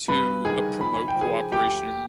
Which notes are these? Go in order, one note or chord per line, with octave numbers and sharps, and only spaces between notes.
G2 B4 B5
D#3 G#4 G#5
F3 B5
G#5
G5
F3
G#4 G#5
D2 G4 G5